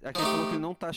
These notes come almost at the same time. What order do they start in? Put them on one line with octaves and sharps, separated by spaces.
F3 D#4 A3 G4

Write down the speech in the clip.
É que ele falou que ele não tá.